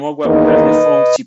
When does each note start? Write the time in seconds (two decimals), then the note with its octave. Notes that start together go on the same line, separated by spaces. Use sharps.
0.24 E2 D#3 A#3 D#4 B4 D#5